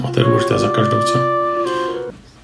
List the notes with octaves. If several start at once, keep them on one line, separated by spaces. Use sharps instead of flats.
F4
F4 C#5
G4
F#4
F4 D5
F4
F4
F#4 C5
A#4
B4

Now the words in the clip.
A to je důležité, za každou cenu.